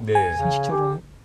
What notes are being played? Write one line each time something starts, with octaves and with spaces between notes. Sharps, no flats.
G#5
C#3
G4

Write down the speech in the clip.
네. 상식적으로는.